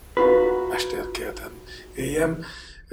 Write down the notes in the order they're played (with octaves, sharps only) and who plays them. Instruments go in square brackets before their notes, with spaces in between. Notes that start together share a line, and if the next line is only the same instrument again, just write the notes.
[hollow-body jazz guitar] D#4 F4 F#4 B4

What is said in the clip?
mesterkélten éljem.